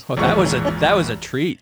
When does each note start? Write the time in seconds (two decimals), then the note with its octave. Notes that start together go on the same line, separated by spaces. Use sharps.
0.17 G#1 E2 A#2 E3 G#3 C#6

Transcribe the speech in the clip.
Well, that was a that was a treat.